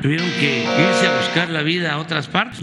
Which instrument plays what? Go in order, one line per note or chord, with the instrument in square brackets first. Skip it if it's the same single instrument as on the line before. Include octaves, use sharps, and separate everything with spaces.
[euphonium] A#3 [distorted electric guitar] E4 G4
[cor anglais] F#3 [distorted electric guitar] G4 A#4 [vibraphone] C5 D5 F5